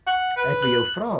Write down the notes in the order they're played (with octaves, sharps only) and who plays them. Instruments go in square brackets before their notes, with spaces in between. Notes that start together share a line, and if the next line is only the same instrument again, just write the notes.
[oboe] F#5
B4
[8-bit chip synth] F#6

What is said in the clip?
Ek wil jou vra